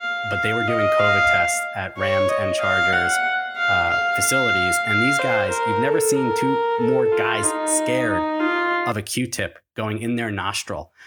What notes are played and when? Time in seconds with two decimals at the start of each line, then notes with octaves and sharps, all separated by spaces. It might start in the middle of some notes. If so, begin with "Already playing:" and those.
Already playing: F5
0.35 F5
0.68 D#5
0.99 F5
1.97 C#5
2.29 D#5
2.61 F5
2.93 F#5
3.57 F5
3.89 F5
4.21 F5
4.87 F5
5.19 C5
5.50 A#4
5.83 A4
6.15 A#4
6.79 A4
7.12 F4
7.44 D#4
8.09 D#4
8.40 F4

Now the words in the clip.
but they were doing covid tests at Rams and Chargers uh, facilities. And these guys, you've never seen two more guys scared of a Q-tip going in their nostril.